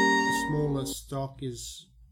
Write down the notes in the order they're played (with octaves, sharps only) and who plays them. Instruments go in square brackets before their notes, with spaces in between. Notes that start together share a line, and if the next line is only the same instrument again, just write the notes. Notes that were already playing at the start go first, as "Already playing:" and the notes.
Already playing: [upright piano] G3 A#3 C#4 [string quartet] A#5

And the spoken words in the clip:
the smallest stock is